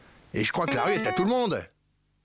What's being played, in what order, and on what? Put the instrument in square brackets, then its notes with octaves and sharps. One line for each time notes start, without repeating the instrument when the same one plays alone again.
[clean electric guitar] C#4
G#4
F#4
A3
F#4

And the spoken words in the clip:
Et je crois que la rue est à tout le monde.